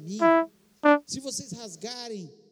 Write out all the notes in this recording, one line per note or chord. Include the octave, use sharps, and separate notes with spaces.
E4
D4